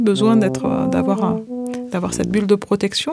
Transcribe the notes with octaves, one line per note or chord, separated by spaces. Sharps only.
C3
C4
A3
B3
A#1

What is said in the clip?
besoin d'avoir d'avoir cette bulle de protection.